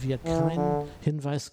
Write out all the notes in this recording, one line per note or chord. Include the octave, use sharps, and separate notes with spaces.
E3
D3